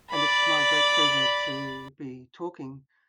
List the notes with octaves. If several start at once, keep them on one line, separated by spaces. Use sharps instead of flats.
D5 B5